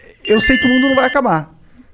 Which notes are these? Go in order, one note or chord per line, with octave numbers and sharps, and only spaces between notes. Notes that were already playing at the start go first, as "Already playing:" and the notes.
F7
A6
C7
F#7
G7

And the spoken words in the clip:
eu sei que o mundo não vai acabar.